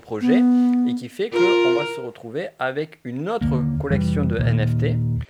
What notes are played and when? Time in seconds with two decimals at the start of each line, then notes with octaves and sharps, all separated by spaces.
0.21 B3
1.33 F4 A#4
3.41 D#2 D3 A#3
3.90 F1 E3 G3
4.38 D#2 A#2 D#3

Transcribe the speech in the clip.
projet, et qui fait qu'on va se retrouver avec une autre collection de NFT